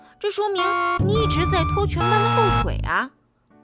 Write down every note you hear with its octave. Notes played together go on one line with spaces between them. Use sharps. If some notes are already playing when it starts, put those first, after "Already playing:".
F4 C#6
G#2 C#3 F#3
F#1 D#2 D3 D6
A#2 G#5 E6
G#1